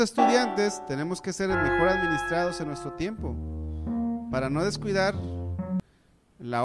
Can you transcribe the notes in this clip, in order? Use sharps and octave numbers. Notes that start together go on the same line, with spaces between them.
C#4 D4 E4 F#4 G4
F#1 F3 F4 E5 G#5
D#2
A#3
D1
F2
F#3